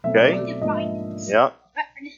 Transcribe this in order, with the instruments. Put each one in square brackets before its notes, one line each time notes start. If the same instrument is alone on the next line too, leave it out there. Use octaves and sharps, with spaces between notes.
[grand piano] B2 F#3 A3 C4 E5
D5
D5
G#2 F3 A#3 D4 D#5
E5